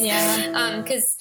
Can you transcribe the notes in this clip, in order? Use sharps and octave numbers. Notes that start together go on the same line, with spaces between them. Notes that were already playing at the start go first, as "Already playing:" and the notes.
Already playing: A2 E4
E3 E4
A2
E3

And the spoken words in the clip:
Yeah. Um, cause